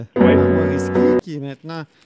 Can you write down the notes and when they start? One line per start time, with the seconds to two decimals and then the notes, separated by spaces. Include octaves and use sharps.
0.16 F#2 F#3 B3
0.95 F#3 B3